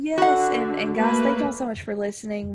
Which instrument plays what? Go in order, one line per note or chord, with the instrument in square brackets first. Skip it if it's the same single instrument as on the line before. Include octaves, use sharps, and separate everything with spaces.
[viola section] D3 [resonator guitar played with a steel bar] F#4 F#5
[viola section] A3 A#3 B4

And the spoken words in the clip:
Yes, and and guys, thank y'all so much for listening.